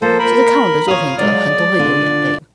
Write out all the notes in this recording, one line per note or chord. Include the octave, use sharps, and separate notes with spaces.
F3 A#3 A4 C5
A#4 B5
F4 C#5 F5 D#6 F6
F#3 G#3 D5
D3 D4 F4